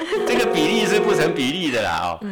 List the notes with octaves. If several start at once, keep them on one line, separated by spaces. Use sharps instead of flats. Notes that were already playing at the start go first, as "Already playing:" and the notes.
F3 A#3 F#4 G#4